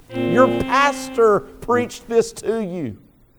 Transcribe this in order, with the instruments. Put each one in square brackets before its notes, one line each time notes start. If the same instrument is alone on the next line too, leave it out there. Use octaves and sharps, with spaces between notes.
[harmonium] A#2 [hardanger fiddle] C4
[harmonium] A2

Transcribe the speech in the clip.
your pastor preached this to you.